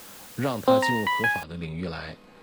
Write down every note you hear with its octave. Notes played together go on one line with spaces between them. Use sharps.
C4
A#5
B5
G#5